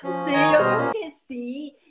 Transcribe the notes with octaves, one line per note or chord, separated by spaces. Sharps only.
F3 C#4
D#3 C#5 D#5 G#5 A#5
B2 G3 C5 D#5 F6
A#2 A#3 C#4